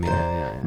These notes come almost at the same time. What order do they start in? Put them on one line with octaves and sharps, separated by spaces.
A#5 C5 D5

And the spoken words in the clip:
Waarnemingen, ja, ja.